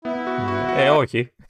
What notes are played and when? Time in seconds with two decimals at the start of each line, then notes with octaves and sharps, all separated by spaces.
0.05 B3 E4
0.27 F#4
0.48 F#4
0.69 F#4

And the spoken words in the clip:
Ναι. Ε, όχι.